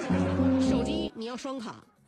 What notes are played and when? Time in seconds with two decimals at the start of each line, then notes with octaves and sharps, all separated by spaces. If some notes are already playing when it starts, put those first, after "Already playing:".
0.10 F#2
0.38 C4
0.66 C#2